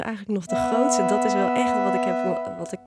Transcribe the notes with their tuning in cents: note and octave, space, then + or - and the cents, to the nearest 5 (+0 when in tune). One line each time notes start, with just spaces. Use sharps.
B3 +0 E5 +0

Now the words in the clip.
eigenlijk nog de grootste. Dat is wel echt wat ik, heb, wat ik